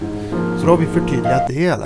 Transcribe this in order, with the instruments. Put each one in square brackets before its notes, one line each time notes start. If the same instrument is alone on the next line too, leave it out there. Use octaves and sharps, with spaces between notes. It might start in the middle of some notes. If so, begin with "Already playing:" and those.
[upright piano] G#2
F3 A#3
G#2
F3 A#3
D#5 F5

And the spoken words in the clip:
Så då har vi förtydligat det fall.